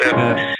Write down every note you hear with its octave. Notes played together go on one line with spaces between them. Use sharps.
D#4
A#1 G#2 D#3 C#4 F4
C#4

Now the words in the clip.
Ähm, ja.